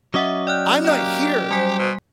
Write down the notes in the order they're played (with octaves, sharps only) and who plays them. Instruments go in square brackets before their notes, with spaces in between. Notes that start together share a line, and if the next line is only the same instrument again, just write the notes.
[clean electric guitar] F#3 C#4 D#5 [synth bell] E5 F#5 D6
[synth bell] D5 F6 F#6 [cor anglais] G5
[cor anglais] A#3 [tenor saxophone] G4
[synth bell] G3 G#5 B6 [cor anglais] C5
[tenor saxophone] B2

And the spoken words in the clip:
I'm not here